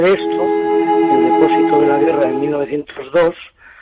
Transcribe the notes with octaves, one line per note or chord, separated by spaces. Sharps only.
E4 G#4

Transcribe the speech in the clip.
de esto, el depósito de la guerra en 1902